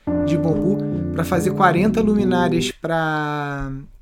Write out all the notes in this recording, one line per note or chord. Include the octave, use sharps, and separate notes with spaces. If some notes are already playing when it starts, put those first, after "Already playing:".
F2 D4
D3 G#3
F2
D3 G#3
B1
B2 G3